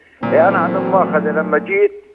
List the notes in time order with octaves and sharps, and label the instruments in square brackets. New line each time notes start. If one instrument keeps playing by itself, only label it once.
[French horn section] F#2 D3 C4 [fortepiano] A#2 [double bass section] E3 F#3 A3